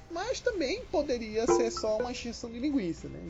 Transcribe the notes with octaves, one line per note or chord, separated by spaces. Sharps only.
F4 A4 A#4 G5 B5
E6
B4